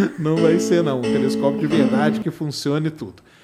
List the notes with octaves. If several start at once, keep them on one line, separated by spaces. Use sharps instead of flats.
A2 A3 C#4
A2 A3 C#4
C2 A#2 A3